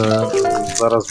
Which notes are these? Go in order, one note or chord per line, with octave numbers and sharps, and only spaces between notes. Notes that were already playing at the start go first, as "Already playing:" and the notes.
E5
B4
G4
F5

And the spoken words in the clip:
y, zaraz